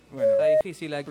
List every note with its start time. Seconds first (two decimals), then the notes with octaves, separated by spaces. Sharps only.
0.20 C#5
0.41 D#5